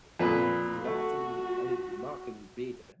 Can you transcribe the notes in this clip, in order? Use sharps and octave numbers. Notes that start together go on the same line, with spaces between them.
F2 A#2 B4
A3 F#4